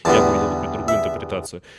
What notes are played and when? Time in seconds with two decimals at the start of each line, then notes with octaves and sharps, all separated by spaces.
0.05 E2 D3 G3 B3 A5
0.88 E5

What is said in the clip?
Я бы увидел бы какую-то другую интерпретацию.